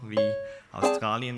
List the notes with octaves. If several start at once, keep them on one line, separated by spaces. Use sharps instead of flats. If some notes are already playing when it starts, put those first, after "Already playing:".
C#5
C4 G#4 D5 E5 A5